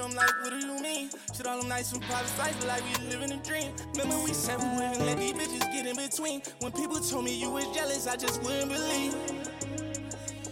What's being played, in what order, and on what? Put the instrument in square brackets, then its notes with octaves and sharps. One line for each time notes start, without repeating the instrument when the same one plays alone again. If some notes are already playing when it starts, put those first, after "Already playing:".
[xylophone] E6 F#6 G#6 A6
[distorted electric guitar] G#2 F#3
[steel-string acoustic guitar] C4
D3
A#2
B3
D3
G4
E4
G5
[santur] F4
G3 C#4
G#4 A#4
F4 A#5 D6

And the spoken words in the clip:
I'm like, what do you mean? Shit, all them nights from private flights, like we living a dream. Remember we said we wouldn't let these bitches get in between. When people told me you was jealous, I just wouldn't believe.